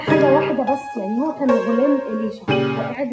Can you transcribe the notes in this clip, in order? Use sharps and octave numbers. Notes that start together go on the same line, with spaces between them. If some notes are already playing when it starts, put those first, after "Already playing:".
G#1 C#3 G3 D#4 G#6 D#7
G#5
A#4 C5 C#5
A#2 C#3 G4 D#7 F#7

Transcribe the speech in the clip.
حاجة واحدة بس يعني هو كان غلام إليشا وقاعد